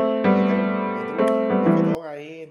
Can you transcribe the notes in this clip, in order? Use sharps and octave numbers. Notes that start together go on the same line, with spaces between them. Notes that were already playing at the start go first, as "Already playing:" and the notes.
Already playing: A3 C4
G3 B3
A3 C4
G3 B3
E3 G3